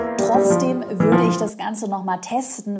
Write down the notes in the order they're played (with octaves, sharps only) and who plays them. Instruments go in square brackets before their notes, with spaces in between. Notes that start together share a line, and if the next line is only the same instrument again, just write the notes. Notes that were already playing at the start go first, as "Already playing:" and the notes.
Already playing: [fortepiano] E2 E3 A#3
[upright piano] G3
G3
G3
F3
E3
F3
F3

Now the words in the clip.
Trotzdem würde ich das Ganze nochmal testen.